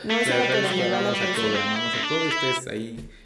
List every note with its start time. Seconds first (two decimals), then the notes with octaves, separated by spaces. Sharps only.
0.11 A3
0.32 G3
0.53 A3
0.65 F3
0.73 G3
0.94 F3
1.14 G3
1.35 A3
1.55 C4
1.76 E4
1.93 C4
2.03 D4
2.31 E4